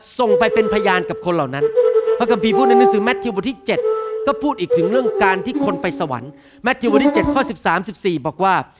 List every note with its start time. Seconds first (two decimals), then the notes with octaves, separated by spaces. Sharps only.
0.28 B4
0.43 B4
0.50 A4
1.60 A4
1.75 B4
1.82 A4
1.93 A4
2.05 A4
2.26 A4
2.49 G4
3.76 B4
3.81 A4
4.70 B4
4.81 A4
4.92 G4
5.03 A4
5.15 G4
5.54 D4
5.58 C#4
6.87 D4
6.92 C#4
7.02 D4
7.14 E4
7.24 D4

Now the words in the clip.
ส่งไปเป็นพยานกับคนเหล่านั้นพระคัมภีร์พูดในหนังสือแมทธิวบทที่ 7 ก็พูดอีกถึงเรื่องการที่คนไปสวรรค์ แมทธิวบทที่7ข้อ13 14 บอกว่า